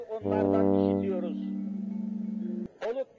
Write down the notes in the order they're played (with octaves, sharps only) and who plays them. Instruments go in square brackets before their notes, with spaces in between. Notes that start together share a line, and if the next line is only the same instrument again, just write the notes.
[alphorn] G2 [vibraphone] A#3
[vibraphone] D4
G3
G3
G3
G3
G3
G3
A3
A3
A3
A3
A3
F4